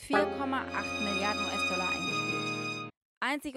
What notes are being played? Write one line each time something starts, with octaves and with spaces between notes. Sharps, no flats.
F2 G#3 C#4 G4
D#6
A#2 D#3 G#3